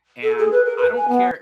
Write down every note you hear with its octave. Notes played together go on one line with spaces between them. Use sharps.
A4
G#4
B4
A#4
B4
G#5
B3